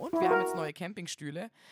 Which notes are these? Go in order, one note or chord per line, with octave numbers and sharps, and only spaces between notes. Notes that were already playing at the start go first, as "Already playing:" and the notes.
E4
F#4
A#4